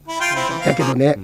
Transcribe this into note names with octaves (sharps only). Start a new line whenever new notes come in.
E4
F4 G5
C4 E4
E3
F5
F3 A#3 G#4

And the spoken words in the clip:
そうだ。だけどね、うん。